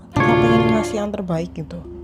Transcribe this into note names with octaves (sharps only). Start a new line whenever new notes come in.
D2 A2 C3 G#3 D4 F4 C#5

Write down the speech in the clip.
kita pengen ngasih yang terbaik gitu.